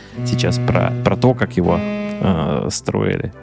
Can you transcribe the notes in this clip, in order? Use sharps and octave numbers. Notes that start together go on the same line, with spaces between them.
B2
G#3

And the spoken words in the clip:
сейчас про, про то, как его э, строили.